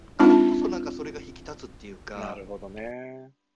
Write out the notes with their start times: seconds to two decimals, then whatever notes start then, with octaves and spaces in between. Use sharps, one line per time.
0.20 G#3 C4 D4 D#4 F4 A5